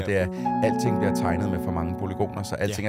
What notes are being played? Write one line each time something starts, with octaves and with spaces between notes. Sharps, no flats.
F#3
B2
G#5
B2
A3 G#5
F#3
B2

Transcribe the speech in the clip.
Ja. Det er, at alting bliver tegnet med for mange polygoner, så alting Ja.